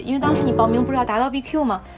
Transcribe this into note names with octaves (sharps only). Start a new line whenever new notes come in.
F#2 D#3 F#3 A3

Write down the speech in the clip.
因为当时你报名不是要达到 BQ 吗？